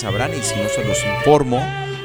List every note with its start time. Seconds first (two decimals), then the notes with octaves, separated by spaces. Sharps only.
0.24 C#5
0.89 D5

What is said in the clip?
sabrán y si no se los informo,